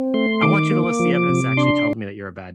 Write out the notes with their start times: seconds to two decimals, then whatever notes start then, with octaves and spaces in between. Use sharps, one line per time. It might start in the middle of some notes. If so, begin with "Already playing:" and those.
Already playing: C4
0.14 A3 C6
0.42 D#3 D6
0.71 A#3
1.00 F3
1.29 C3
1.57 D4 C6